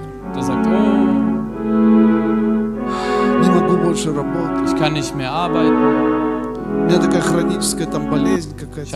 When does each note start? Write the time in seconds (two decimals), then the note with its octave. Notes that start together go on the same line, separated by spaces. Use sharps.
0.22 F#3 A3 C#4
1.50 A3 E4 G#4 B4
2.77 G#3 B3 F#4 C#5
4.04 F#3 C#4 E4
5.31 B3 D#4 A4 C#5
6.57 E3 G#3 C#4 F#4
7.85 A3 C#4 F#4 C#5